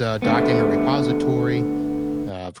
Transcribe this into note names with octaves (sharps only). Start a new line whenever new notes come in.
D3 A3 B3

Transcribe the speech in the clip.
uh, document repository. Uh, of